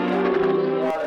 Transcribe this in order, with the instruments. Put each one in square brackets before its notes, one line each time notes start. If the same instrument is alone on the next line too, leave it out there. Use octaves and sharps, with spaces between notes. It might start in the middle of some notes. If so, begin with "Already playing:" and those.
Already playing: [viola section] F#3 B3 D4 F4 A#4
[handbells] G4
F#4
[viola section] E3 G3 C4 [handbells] G4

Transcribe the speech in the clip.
بنحو النصف هذا